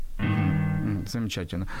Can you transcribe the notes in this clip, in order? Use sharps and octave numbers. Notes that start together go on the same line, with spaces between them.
G2 D#3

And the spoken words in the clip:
Мгм. Замечательно.